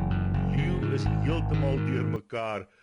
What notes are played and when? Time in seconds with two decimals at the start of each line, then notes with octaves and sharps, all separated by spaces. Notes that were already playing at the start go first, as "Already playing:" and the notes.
Already playing: F#1 E3
0.10 F#2
0.34 F#1
0.57 C#3
0.82 G#2
1.05 G#1
1.29 G#1
1.53 G#2 D#3
1.77 G#2